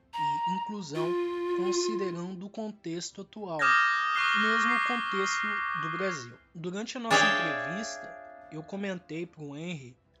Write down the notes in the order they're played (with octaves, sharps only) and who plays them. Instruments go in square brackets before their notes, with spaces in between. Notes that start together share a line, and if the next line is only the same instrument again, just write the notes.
[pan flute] A#5
F4
[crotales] D6 D#6 F6 G6 G#6 A#6
C#6 D#6 F#6 C7 G7
C7
[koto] D4 G#4 C#5 E5 F5 G5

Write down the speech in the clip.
e inclusão, considerando o contexto atual, mesmo o contexto do Brasil. Durante a nossa entrevista, eu comentei para o Henry